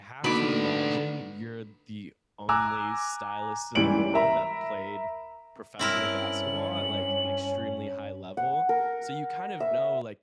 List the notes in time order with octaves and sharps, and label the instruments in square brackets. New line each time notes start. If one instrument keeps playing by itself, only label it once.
[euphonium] D3 [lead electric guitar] A3 B4 [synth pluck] A#3 D#4 F#4 [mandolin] B5 D6
[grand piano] G#5 A#5 D6 E6 F#6
G#2 E3 G3 C#4 D7 F#7
A#4 E5 A#5 B5
[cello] G2 [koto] C4 E4 A#4 [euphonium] C#4 [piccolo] F#7
[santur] F#5
A#4
E5